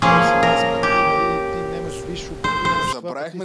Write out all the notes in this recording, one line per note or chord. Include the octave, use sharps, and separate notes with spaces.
F3 A#3 C#4 G#4
A#4
G4
C5
C5